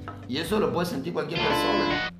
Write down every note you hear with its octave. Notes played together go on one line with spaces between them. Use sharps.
C#2 E3 F4 A4
D4 E4 F4
D#5 F#5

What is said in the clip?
Y eso lo puede sentir cualquier persona.